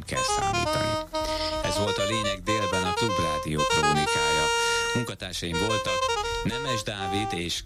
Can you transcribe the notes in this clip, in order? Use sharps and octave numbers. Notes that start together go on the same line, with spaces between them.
C5
G#4
G4
F4
D#4
D#4
D#4
D#4
D#4
D4
D#4
A#4
D5
C5
D5
C5
C5
A#4
G#4
A#4
C5
C5
A#4
G#4
G4
A#4
A#4
C5
C5
C5
A#4
G#4
A#4
A#4
C5
G4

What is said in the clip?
kell számítani. Ez volt a lényeg délben a Klubrádió krónikája. Munkatársaim voltak Nemes Dávid és